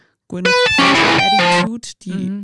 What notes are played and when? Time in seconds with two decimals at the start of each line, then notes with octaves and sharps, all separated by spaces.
0.46 B4
0.66 A5
0.79 C#4 G4
0.95 C#2 E3
1.19 G5
1.39 F3